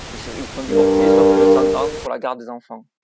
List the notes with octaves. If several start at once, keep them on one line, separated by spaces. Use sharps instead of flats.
G2 A#4